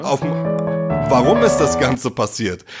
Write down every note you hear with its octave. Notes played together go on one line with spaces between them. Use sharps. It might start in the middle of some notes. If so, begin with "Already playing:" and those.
E3 C#5
G#3 D5
E3 C#5
D2 E5
E5
B3
D5
B3 C#5
D5
E2 D5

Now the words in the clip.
Auf dem, Warum ist das Ganze passiert?